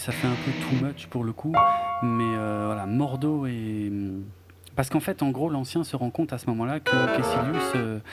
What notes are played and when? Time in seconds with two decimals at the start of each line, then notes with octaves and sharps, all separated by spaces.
0.11 E2 D#3
1.54 F5 C#6
6.87 A2 C4 B4
7.07 G3 A3 E4
7.19 E2 A2 A#3 A4
7.53 C#4 F#4 G#4
7.73 G4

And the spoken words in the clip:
ça fait un peu too much pour le coup. Mais euh, voilà, Mordo et. Parce qu'en fait, en gros, l'ancien se rend compte à ce moment-là que Caecilius